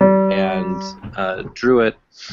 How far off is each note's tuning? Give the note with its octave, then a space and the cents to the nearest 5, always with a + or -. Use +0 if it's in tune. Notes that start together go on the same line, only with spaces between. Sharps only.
G3 -30